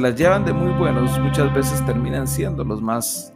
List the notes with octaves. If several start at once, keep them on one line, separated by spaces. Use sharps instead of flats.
C#2 D#3 C4